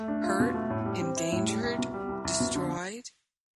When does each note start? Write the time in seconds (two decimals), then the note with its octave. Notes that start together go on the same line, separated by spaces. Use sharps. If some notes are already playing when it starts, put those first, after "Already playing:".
Already playing: A3
0.08 D4
0.24 F4
0.40 B2
0.55 A3
0.70 A2
0.85 G3
1.01 C4
1.17 E4
1.32 A2
1.47 G3
1.63 C2
1.78 B2
1.94 G3
2.09 C2
2.25 C2
2.40 B2
2.55 D3